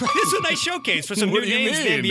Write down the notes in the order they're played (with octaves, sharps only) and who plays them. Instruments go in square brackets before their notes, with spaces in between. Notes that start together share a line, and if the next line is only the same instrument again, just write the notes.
[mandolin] C#6 D6